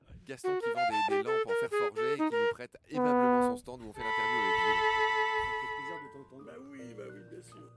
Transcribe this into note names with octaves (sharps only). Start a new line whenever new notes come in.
F#4
A#4
F5
A5
G4
A4
A#4
G#4
A4
D#4
A#4
B3
A4 B5